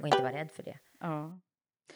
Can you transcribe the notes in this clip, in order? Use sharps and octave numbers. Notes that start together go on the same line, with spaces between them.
G4 B4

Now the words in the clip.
Och inte vara rädd för det. Ja.